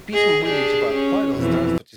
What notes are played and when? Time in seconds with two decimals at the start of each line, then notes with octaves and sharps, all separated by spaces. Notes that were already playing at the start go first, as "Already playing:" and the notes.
0.13 G#4 D#5
0.45 D4 G4 G#4
0.94 C#4
1.37 F2 B2 E3